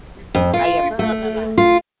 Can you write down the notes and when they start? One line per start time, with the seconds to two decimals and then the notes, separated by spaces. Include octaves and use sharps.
0.35 F2
0.54 F4
0.99 A3
1.58 F4